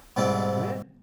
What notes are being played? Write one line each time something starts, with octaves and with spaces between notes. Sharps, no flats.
G#2 B2 G3 C4 E4 A4